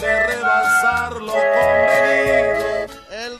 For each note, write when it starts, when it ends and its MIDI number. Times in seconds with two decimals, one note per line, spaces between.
0.01 0.32 74
0.01 0.32 76
0.42 1.03 78
0.42 1.03 89
1.32 2.82 68
1.32 2.82 73
1.32 2.82 75
1.32 2.82 76